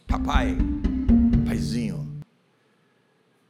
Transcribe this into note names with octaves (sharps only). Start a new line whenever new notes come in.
C4
C4
D4
C4
A#3
D3